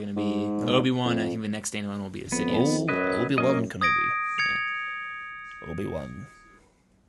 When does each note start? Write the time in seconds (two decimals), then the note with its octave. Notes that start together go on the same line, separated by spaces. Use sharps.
0.17 G#2
1.05 F2
2.32 F2 B3
2.88 F#2 F#3 B4 D#5
3.38 F#2 A#3 C#4 D#5
3.81 D#6 G#6 A#6 D7
4.38 G#6 C#7 F7